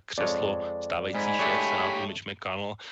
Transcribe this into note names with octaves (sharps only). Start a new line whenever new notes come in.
F2 G#3 C#5 D5
G#2 G#5 B5
G#3 A3 D4 G4 C#5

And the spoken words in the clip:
křeslo stávající šéf Senátu Mitch McConnell,